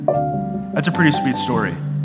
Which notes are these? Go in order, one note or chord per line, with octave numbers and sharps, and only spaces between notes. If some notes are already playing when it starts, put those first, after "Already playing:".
Already playing: D3
D5
D2 F5
G3
G3
G3
G2 A5
G3 G5
G2 A5
F2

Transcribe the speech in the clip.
That's a pretty sweet story.